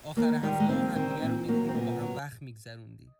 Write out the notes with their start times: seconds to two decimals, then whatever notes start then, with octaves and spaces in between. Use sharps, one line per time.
0.17 D#2 A#3
0.43 D#3 G3 G#3
0.60 G#3
0.69 D#2 C4
0.96 D#3 G3 C4
1.22 A#2 C4
1.48 F#3 A#3
1.69 C4
1.74 A#2 B3
2.01 F#3